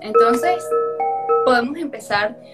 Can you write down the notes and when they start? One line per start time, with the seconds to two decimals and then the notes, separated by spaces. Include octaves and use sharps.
0.15 A#4
0.43 D#5
0.71 A#4
1.00 G5
1.29 A#4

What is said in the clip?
Entonces, podemos empezar